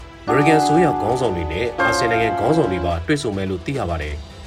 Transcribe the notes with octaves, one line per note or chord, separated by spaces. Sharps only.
D4 F#4 G#4
F3 C#4 C5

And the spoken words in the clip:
American ဆိုရခေါင်းဆောင်တွေနဲ့အာဆီယံနိုင်ငံခေါင်းဆောင်တွေပါတွေ့ဆုံမယ်လို့သိရပါတယ်။